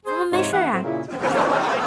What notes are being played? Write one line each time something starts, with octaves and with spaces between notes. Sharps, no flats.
G#4 C5
F2 G#2 C3 F4 C#5 D#5
D#2 E3 E4 F#5
A2 C4
A#2 C#3 E4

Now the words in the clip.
怎么没事啊？